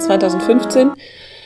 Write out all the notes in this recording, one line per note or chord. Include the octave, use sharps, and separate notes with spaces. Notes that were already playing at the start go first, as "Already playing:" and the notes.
Already playing: E4
F4
C#4
G#3
F#3
C#4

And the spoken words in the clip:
2015